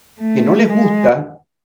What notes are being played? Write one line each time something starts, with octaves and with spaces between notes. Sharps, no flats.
A3
G#3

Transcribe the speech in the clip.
que no les gusta